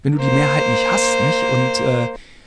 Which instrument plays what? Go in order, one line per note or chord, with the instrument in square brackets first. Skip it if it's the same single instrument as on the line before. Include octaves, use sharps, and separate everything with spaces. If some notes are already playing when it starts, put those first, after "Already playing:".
[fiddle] A#3 C5